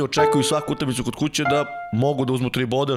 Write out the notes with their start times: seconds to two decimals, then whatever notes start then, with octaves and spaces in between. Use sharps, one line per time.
0.18 A4
1.45 F5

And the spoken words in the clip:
očekuju svaku utakmicu kod kuće da mogu da uzmu tri boda,